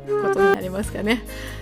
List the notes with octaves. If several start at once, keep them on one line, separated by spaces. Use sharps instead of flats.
G#4
G4
G4